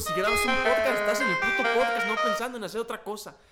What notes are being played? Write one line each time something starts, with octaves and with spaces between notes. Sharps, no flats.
D#5
G#4
C4
A3
G#3
C5
G4
A#3
A#3
A#4
D#5